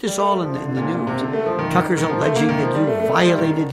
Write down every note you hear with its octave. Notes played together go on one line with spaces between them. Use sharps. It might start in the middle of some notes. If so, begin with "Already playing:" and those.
G3
A3
G3
F3
D3
D3
A#2
C3
A#2
C3
D3
A3
F3
D#3
D#3
D#3
F3
A3
A#3
D#3
F3
G3
A3
A3
F3
G3
D#3
D3